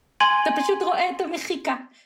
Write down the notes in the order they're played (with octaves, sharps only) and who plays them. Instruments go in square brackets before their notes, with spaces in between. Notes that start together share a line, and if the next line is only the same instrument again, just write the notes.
[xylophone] G#5 C6 G#6 D#7 F#7